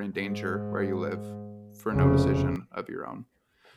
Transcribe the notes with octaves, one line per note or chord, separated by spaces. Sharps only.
G#2
F1 C#3